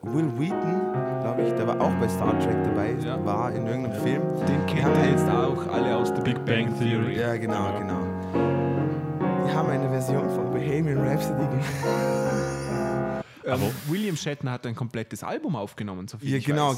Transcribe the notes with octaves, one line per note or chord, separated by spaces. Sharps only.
A#2
G#3 D#4 F#4
C3
F3 A#3
F#2
D#3 A#3 C#4 F#4
D#3
F#3 C4 F4
C3
D#3 F#3 C4
F#2
D#3 F#3 A#3 D#4
F3
G#3 C#4 F#4 A#4
C#3
F3 G#3
F3
A#3 D#4 G#4
F#2
C#3 F3 A#3 C#4
D#3
F#3 C#4 F#4 C5
C3
F#3 A#3 C#4 F#4
D#2
D#3 G#3 C4
C#3
G#3 C4 F4 A#4
C#2
C3 F3 G#3